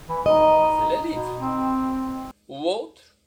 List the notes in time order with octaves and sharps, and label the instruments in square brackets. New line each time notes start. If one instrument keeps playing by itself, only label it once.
[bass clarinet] E3
[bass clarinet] D#4 [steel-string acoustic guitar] D#5
[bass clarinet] B2
C4